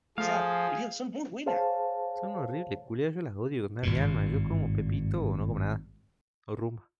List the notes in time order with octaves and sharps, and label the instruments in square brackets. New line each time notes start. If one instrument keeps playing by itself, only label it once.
[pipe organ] F3 [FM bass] A3 [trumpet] G#4 [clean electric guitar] F5
[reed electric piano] G#4 C5 C#5 F5 A5
[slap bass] G#1 G2 A#2